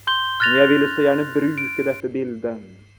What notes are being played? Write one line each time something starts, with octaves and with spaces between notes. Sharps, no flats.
C6 G6 G7
F6 F#6 A6 A#6 F7
D7